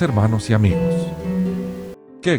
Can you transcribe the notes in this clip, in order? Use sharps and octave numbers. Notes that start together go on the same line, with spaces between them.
D#4 F4 G#4 C5
D#2 F3 E4 B4 A5
F#3 G3
B3 G4 F5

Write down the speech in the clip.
hermanos y amigos, qué